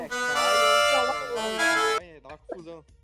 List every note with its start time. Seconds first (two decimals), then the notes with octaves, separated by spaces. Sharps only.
0.11 B3 B4
0.35 D5 F5 E6
1.35 A3
1.59 E4 F5 G#5
1.75 A4